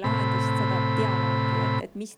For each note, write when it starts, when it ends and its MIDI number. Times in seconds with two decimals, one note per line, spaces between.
0.04 1.79 45
0.04 1.79 48
0.04 1.79 83